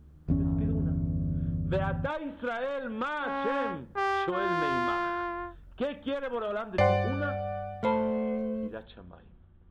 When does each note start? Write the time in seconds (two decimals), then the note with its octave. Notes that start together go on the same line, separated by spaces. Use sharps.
0.28 G1 E2 C#4
3.23 C#4
3.96 G4
4.33 F4
6.78 G2 C5 D5 F#5 G5 C6
7.83 A3 C5 A5 B5 F6